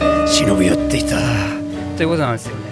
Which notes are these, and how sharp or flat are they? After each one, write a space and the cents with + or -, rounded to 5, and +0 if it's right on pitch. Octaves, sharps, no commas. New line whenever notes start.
D4 +0 D#5 -15